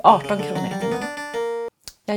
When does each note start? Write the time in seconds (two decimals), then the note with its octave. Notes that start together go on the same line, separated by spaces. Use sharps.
0.08 C#3
0.24 C#3
0.39 D3
0.56 F#3
0.71 G3
0.82 A#3
0.92 B3
1.02 D4
1.17 D4
1.34 A#3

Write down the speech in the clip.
18 kronor i timmen. Jag